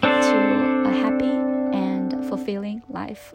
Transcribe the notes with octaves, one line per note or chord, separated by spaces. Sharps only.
C4 D4 A4 C5 D5